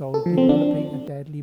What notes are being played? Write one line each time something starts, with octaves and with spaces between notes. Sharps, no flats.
A4
F3
C4
D4